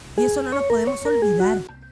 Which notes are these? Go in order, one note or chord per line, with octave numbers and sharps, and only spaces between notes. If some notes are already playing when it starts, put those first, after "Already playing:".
G#4
C#5
A#4
C#5
A#4
G#4
F#4